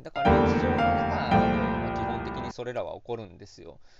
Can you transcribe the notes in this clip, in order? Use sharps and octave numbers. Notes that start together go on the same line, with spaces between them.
F5
F1 E2 D3 G3 A#3 G5
F5
C2 A#2 F3 A3 G5